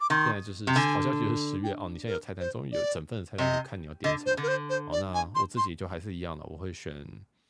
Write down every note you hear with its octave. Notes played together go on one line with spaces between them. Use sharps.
D6
D#3 C6
C3
D3 G#5
G5
A#4
C5
D5
C3 D#5
D3 D#5
C5
D3
A#4
C5
C5
D5
G#5
C6
C6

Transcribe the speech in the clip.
现在就是好消息就是十月哦，你现在有菜单，终于有整份的菜单可以看你要点什么，好，那我自己就还是一样的，我会选。